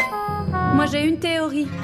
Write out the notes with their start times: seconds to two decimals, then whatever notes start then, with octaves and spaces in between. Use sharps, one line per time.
0.12 G#4
0.53 F#4